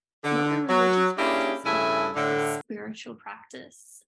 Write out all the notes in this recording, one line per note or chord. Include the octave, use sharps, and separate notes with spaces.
D3
F#3
A#3 C#4 D4 E4 G4 G#4
G2 C#3 A3 E4 E5 G#5
A2 D3